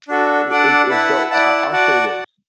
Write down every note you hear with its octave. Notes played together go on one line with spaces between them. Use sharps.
D4 F#4 A4
D4 A4 D5 F#5
E4 B4 F#5 A5
E4 D5 F#5 A5
F#4 D5 F#5 A5